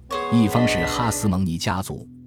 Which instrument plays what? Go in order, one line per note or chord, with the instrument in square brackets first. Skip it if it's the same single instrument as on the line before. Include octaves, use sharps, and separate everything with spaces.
[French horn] B3 [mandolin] G#4 C5 C#5
[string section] B1 D#5 B6 [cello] D4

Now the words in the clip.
一方是哈斯蒙尼家族，